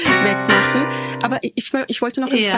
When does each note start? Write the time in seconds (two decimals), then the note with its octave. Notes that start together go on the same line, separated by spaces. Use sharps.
0.05 C3 F3 G3 F#4
0.49 C3 D4 F4 G4 A#4 B4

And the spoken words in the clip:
wegmachen. Aber ich, ich wollte noch einen yeah.